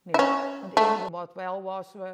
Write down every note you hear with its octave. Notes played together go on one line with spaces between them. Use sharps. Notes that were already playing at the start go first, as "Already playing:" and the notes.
E4
C#4
A3